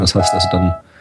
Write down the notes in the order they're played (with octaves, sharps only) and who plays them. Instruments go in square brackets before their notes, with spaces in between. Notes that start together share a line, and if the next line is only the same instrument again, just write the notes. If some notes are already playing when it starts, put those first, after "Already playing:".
[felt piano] D#5 F#5 G#5 [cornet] E5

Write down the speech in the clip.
Das heißt, also dann,